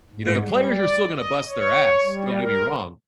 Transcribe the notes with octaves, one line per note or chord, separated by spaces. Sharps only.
G#2
G3
D5
D#5
C#5
G3
A#4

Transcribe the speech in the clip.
You know, the players are still going to bust their ass. Don't Yeah. get me wrong.